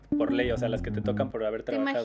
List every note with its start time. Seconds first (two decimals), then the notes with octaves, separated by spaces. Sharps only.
0.12 D4
0.29 C#4
0.43 D#1
0.56 B2
0.76 F1
0.89 G#2
1.04 G#2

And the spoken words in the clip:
por ley, o sea, las que te tocan por haber trabajado.